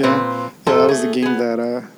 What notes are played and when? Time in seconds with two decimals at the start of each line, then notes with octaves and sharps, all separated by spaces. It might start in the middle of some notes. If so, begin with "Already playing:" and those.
0.03 A#2 C4 B4
0.66 F2 A#2 F4 A4 A5
0.89 A3 G#4
1.22 B3 G#4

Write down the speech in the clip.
Yeah. yeah that was the game that uh,